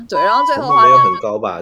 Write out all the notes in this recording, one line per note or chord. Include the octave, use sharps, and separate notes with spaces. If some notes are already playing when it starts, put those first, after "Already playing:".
B5
C#6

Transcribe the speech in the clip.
对，然后最后没有很高吧。